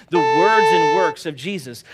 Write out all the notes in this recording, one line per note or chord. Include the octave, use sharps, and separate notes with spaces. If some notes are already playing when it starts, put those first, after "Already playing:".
A4